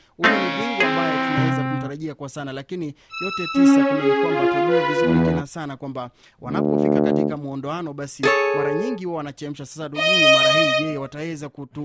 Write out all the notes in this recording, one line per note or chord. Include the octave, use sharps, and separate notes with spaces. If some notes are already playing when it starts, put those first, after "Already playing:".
A3 C4 C#4 D#4 F5 G#5
E3 C4 G#4 C5
C3
E6
C#4
G#4
F4
B4
E2
D2
G#4 A4 C#5
D#5